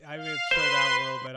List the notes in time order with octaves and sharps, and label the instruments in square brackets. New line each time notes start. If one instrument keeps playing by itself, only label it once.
[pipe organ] F5
[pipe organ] B4 C6 [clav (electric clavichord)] C5